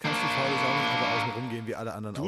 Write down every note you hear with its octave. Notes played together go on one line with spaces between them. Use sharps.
A#3 D4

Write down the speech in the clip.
Kannst du faule Sau nicht einfach außen rumgehen wie alle anderen auch?